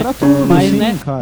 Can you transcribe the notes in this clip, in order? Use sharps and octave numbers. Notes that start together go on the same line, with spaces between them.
C2 C#3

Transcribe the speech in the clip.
pra tudo, Mas, sim, né, cara.